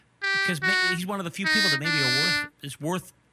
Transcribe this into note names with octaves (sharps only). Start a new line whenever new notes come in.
G4
F#4
D#4
D4